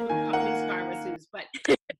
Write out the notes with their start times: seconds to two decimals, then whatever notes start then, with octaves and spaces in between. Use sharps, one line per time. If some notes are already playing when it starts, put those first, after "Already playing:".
Already playing: A#3
0.09 D#3 G#5
0.33 A#3 F#5